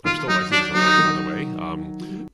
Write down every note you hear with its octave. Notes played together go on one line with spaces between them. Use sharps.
D#3 F4
F#3 D#4
F#3 D4
F#3 D#4
D#3